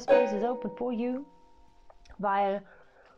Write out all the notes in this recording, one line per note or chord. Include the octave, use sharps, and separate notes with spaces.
D#4 B4 C#5 G5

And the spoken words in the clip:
space is open for you, weil